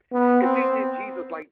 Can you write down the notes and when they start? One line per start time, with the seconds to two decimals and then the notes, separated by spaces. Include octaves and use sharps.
0.12 B3
0.42 C4